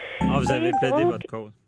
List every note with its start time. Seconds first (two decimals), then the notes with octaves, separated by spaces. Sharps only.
0.20 D2 D3 F3 G#3 C4 A5
0.46 G#5
0.73 G5
1.01 A#2 F3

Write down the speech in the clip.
Ah, vous avez plaidé votre cause.